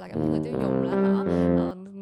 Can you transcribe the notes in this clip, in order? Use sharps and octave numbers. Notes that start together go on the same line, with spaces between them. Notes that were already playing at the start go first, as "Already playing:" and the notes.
D#2
C2
G3
F2